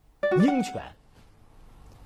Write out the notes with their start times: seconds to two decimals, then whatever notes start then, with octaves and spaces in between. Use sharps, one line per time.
0.23 D5
0.31 F#4
0.40 D5
0.48 F#5